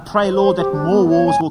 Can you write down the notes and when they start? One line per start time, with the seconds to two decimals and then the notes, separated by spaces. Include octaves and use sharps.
0.24 C5
0.37 C5
0.58 G4
0.72 D4
0.89 B3
1.09 C#5
1.27 G#5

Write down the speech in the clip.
pray, Lord, that more walls will